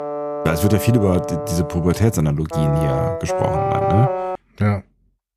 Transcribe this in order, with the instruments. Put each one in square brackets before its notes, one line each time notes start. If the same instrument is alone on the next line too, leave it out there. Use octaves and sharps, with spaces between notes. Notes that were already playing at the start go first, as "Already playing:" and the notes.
Already playing: [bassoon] D3
E3
F#3
G3
G3
F#3